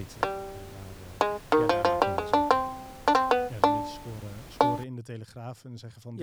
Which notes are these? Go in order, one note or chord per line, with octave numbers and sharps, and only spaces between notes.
G3
G#3
D#3
F3
F3
G3
G#3
D4
C4
D4
C4
B3
D4
D4